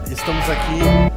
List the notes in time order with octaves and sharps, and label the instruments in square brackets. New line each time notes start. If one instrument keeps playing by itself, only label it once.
[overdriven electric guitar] D#4 A4
[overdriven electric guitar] A#2 D3 [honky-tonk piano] G#5
[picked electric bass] C#2 F3 [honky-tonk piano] E4 D5 [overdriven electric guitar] A4